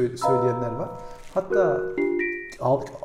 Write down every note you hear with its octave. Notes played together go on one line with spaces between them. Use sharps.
B4 D#5 F5 A#5 B5 E6
F#4 A#4 F#6
D4 F4 G4 C7
A#6 B6 D7